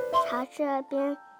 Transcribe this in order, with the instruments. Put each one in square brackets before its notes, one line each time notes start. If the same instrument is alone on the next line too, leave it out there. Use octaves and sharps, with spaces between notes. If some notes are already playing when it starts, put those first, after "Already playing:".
Already playing: [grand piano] B4 C5 D5
[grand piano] E5 [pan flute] C6